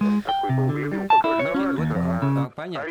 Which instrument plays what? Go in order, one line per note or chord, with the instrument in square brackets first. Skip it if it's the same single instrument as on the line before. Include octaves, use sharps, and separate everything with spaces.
[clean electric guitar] G#3
G5
C3
D3
G3
A5
E4
C#5
C#4
D#2
F2
C#3